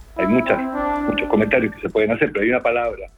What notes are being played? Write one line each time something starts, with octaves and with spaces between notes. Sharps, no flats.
E4
C4
D4